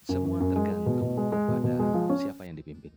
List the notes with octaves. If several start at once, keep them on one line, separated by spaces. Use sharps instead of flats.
F#2
F#2
F#2
G#3
G#3
B2
B2
G#3
G#3
B2
B2
G#3
F3
C#4